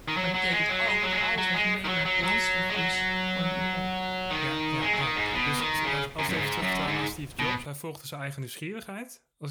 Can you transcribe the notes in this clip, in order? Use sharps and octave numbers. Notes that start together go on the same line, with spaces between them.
D#3
F#3
F#3
G#3
F#3
G#3
F#3
G#3
F#3
F#3
G#3
D#3
F#3
F#3
F#3
G#3
F#3
D#3
G#3
F#3
D#3
G#2
B2
D#3
C#3
F#2
F#2
G#2
F#2
G#2
B2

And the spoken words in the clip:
maar het betekent ook dat alles wat je meemaakt brandstof is voor een idee. Ja, ja, ja. Dus als, als het even terugvertalen naar Steve Jobs, hij volgde zijn eigen nieuwsgierigheid, als